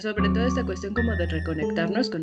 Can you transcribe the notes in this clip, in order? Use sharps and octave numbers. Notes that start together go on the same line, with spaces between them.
D#2 F#3 C4 C#6 D6
E2 F#3 A6 A#6
G#3 A4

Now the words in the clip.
sobre todo esta cuestión como de reconectarnos con